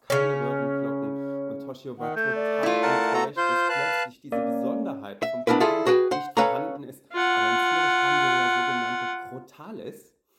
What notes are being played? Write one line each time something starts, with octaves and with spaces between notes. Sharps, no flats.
C#3 C#4
D#3 F#5
A3 G6
D5
E4 F4
A#4 F#5 A5
F#4 A4 A#5
F4 C5 C6 G6
B4 F5 A5 F#6
A#3 C#4 D5
E5
B3 D4 E4 A#4 B4
E4 F4 G#4 A4 D5 E5
F#4 G#4 B4 G5
C5 F#5
C#4 A4 B4 C#5 F5 A#5
F4 F#5